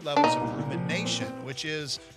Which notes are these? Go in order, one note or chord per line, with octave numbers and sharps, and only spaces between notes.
D4
A#2 D#4
C2
A#2
F3
A#2
C4
C4